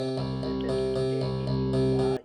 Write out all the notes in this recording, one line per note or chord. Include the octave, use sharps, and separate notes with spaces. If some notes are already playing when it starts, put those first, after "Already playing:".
Already playing: C3 C4
C2
C2
C3
C3
C2
C2
C3
C3